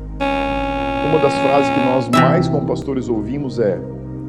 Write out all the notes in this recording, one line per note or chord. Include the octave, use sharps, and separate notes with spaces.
C#4
C3 E3 E5